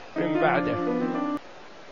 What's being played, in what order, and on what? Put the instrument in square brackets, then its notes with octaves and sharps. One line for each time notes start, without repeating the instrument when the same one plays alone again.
[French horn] D3 [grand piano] D#4
[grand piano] F4
[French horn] F3
[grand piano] D4
[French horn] F3 [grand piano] D4
[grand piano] B3
[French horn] D#3 [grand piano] C4
[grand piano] D4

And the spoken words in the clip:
من بعده.